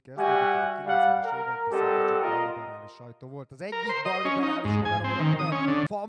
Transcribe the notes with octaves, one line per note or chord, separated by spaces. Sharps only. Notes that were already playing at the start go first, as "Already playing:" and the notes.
G3 F#4 G4 E5 F#5 G#5
G3 F5 F#5
A#4
G3 C4 G4 A4 D#5 F#5
F4 A#4 D#5
A#4
C5
D#5
C#4
D#4
G#2
G#5
C4
D#3
D#6
C#4
D3